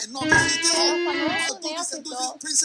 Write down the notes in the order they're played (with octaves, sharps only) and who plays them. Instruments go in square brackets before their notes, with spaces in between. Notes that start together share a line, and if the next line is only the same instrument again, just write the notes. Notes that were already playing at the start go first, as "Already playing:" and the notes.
[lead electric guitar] D#4
[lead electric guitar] E4 [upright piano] G#6
[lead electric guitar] F4
E4
D#4
E4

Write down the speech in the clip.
Pero cuando es un neófito,